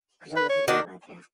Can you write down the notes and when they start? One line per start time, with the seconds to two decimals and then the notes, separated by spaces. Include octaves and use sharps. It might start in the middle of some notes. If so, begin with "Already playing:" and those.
0.37 B4
0.50 C#5
0.68 D#3 D4 F#4